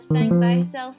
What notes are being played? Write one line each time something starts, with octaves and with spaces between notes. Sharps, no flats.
D#3
A3
F3